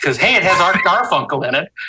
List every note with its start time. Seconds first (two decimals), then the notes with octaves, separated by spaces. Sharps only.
0.22 C7
0.50 C6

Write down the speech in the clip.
because, hey, it has Art Garfunkel in it.